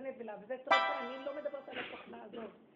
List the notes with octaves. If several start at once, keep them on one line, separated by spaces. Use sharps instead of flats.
E5 G5 B5 D6